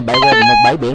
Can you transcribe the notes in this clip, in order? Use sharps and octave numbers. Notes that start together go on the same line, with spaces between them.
C6
G#5
A4
G#5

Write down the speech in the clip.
bãi, một bãi biển